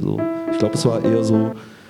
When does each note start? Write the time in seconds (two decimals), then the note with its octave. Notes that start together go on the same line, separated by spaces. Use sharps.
0.18 E4
0.47 E4
0.76 E3
1.04 C4
1.33 A3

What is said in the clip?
So. Ich glaube, es war eher so,